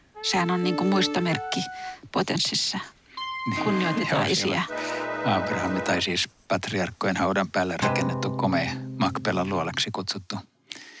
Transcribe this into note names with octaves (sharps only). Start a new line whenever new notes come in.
A4
D4
F#5
C6
F2 D#4
A#2 G#3 D#4 B4 E5
C3 G#3 C4 B4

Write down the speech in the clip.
Sehän on niin kuin muistomerkki potenssissa niin. kunnioitetaan Joo, isiä. Abrahami tai siis patriarkkojen haudan päälle rakennettu komea Makpelan luolaksi kutsuttu